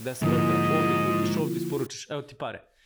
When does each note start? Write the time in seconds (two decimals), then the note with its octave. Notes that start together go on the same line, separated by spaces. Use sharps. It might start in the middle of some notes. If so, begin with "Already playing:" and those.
0.22 G#2 D3 F3 G#3 A#3 E4 F4 D#5